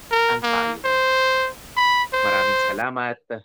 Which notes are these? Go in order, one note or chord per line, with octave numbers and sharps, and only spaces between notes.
A#4
A#3
C5
B5
C5